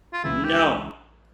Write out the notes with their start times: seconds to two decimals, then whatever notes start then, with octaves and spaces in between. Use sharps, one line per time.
0.13 F4
0.24 C#2 C#3 E3 E4
0.44 G4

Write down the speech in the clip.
No,